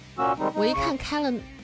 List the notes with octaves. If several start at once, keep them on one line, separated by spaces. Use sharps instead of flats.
A#2 A#3 C#4 F#4 E6
D#3 G3 G#3 C4 D#4
D#4
C#3 C#6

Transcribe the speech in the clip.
我一看开了，